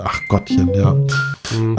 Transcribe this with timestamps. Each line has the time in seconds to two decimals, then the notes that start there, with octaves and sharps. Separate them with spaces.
0.14 C7
0.50 C4
0.68 B4
0.83 C#3
1.12 F6